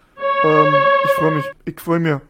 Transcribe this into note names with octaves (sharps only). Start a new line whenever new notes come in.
C#5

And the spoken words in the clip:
Ähm, ich freue mich, ich freue mich.